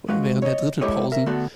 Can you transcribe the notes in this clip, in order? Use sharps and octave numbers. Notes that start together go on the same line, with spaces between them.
G#3 F#4 B4 F5
C#5 D#5
G#3 E4 G4 A4 C#5 D#5
A#4 E5
D3 A3 B3 D4 F#4 A4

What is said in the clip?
während der Drittelpausen,